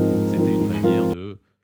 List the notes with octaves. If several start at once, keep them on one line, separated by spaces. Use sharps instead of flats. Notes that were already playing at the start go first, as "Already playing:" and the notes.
Already playing: G#2 F3 C4 D#4 A#4
G#2
F3 C4 D#4 A#4
G#2
F3 C4 F4 A#4